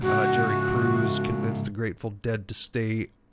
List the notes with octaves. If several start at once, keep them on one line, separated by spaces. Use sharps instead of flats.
G#2 C#3 F#4